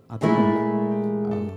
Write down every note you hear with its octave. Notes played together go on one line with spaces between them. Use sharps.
A#2 G#3 A3 E4